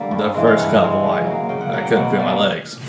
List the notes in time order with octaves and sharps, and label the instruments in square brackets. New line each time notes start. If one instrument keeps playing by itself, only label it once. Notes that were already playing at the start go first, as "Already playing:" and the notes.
Already playing: [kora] D3 G3 A#3 F#5
G2
E3 G#3
F5
G2 F#5
E3 G#3
C#3
F#3 A#3
C#3 G5
F#5
F#3 A#3 F#5
G5
B2 F#5
G3 A#3